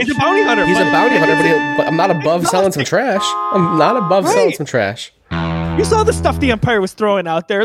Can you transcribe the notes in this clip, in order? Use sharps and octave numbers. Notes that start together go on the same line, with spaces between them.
D4 A5
F4 G#4
E2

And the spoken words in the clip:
He's a bounty hunter. He's a bounty hunter, but, he, but I'm not above selling some trash. I'm not above selling some trash. You saw the stuff the Empire was throwing out there.